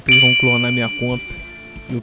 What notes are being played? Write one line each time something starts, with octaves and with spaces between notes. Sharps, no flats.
D7 F#7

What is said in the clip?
que eles vão clonar minha conta? E o